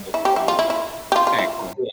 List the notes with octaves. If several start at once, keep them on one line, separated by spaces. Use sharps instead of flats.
E4
G4
E4
F4
E4
E4
G4
F4
F4
E4